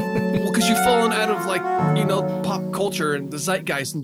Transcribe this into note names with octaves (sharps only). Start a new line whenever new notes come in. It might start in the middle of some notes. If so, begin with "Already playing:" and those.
Already playing: F#3 A3 C4 A5
F5
F#5
A#4
A4
A4
F#4
F4
F4
F#4
D#3 F#3 A#3 A4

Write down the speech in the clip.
well, because you've fallen out of like you know pop culture and the zeitgeist in